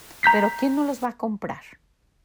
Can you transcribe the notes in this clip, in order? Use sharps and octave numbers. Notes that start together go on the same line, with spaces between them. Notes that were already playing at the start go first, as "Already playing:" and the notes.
A#5 G6 B6 C7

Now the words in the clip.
pero ¿quién no los va a comprar?